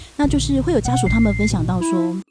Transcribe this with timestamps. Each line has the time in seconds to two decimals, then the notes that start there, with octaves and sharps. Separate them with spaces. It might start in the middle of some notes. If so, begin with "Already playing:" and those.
0.24 A#1 D3
0.85 B2 F#5
1.06 A1 C7
1.50 B2
1.80 E4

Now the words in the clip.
那就是会有家属他们分享到说，